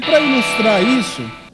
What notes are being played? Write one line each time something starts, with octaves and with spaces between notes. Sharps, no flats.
E3 D4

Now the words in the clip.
para ilustrar isso,